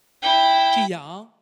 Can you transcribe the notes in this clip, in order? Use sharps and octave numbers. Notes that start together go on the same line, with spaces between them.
E4 G5